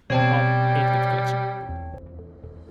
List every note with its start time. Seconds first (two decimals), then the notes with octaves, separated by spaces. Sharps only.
0.10 B2 G3 C4 C#5 G5 A5